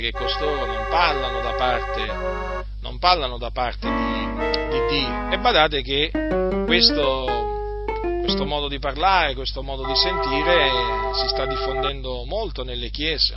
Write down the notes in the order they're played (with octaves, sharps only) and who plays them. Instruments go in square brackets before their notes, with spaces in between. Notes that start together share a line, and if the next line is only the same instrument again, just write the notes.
[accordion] G4 C#5
F#3 G#3 C#5
[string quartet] A#3 C#4 D4 E4
D#4 A4 A#4 E5
F4 A#4
G#3 B3
[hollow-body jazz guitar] D#4
F#3
G3
A#3
D4
C5
G#4
A4
F4
G3
[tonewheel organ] G4 E5 [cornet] B5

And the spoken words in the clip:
che costoro non parlano da parte, parlano da parte di, di Dio. E badate che questo, questo, modo di parlare, questo modo di sentire si sta diffondendo molto nelle chiese.